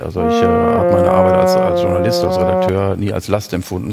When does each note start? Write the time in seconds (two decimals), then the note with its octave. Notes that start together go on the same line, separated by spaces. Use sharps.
0.19 A#3
0.79 F3
1.08 F#3
1.67 F3
2.27 F#3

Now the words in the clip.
Also ich äh, habe meine Arbeit als, als Journalist, als Redakteur nie als Last empfunden,